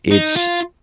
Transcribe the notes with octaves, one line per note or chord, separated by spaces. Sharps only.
D#4
F4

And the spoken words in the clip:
It's